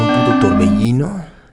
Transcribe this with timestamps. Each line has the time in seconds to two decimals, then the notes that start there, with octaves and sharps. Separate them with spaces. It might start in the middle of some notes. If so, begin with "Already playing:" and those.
Already playing: D4
0.09 B3
0.31 C4
0.51 G#3